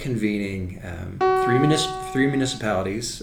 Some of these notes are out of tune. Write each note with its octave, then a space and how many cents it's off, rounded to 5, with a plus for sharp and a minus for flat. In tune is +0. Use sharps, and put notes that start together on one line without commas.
F#4 +25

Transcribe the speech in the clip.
convening um, three, munis- three municipalities,